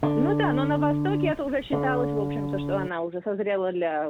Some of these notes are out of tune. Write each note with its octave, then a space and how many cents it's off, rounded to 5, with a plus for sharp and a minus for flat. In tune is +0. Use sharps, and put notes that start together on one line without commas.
D3 +5
D3 -35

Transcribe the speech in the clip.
Ну да, но на Востоке это уже считалось, в общем-то, что она уже созрела для,